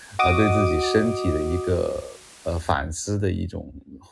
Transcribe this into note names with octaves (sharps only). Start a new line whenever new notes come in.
F#4 D#5 D6 D#6